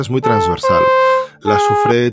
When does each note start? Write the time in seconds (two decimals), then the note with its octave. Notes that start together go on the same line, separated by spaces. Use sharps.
0.24 A4
0.64 C5
1.47 G#4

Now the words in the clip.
es muy transversal. La sufre